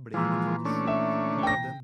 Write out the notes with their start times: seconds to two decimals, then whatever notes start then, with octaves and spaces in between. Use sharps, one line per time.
0.14 A#2 E3 F3 G#3
0.65 A3 C#4 D4
0.87 E5
1.43 G5 A#6